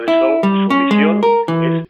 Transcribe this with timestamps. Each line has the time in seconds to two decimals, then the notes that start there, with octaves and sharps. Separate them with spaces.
0.08 E4
0.43 G3
0.70 C#4
0.91 G#3
1.23 A#4
1.48 E3